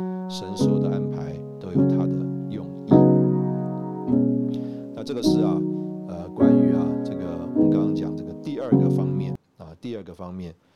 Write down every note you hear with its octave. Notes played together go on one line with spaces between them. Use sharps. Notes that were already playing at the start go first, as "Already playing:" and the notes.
Already playing: F#3
C#3 G#3 B3
C#3 F#3 C#4
C#3 F#3 B3 D#4
B2 G#3 C#4
D#3 F#3 D#4
B2 G#3 C#4
D#3 G#3 B3 D#4
C#3 F#3 B3